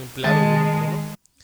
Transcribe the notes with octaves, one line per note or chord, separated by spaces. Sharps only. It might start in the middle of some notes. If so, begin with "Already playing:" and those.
D#3 G#3 G#4 A5